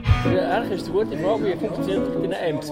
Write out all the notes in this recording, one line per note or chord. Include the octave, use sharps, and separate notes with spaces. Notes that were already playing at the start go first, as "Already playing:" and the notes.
E3 B3 C#4
A2
A2
E3
E3 C#4
D4
B3 C#4
E3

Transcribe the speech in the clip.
Ja, eigentlich ist es eine gute Frage, wie funktioniert das mit den Amps?